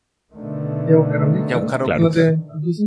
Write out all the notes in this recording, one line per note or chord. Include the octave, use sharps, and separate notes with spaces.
B2 D3 D#3 A3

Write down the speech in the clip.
Y a buscar un Ya buscaron Claro. no te.